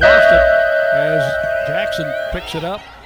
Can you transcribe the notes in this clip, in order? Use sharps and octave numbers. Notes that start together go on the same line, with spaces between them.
C#5 D#5 E5 F#6 G6